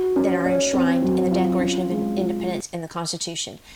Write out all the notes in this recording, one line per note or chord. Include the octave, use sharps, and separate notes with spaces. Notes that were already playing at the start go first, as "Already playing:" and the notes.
Already playing: F#4
C#4
C#5
C4
F#3
F4
C#4
G#3
F4